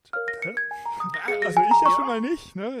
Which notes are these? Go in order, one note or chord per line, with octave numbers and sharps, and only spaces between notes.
A#4 C#5 F5 F6
A#6
C#7
G#6
G#5
A#5
D#6
A#6
G#4 F5 C#7
A#6
G#5
A#5
C#6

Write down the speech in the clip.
Also ich ja, ja, schon mal nicht, ne?